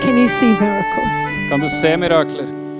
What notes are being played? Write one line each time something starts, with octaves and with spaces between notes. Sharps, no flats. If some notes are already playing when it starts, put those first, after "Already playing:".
Already playing: C#5
G4
A4
B4
F#5